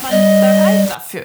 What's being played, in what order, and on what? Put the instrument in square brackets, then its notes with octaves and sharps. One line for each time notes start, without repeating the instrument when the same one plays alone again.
[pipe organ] G3 [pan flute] D#5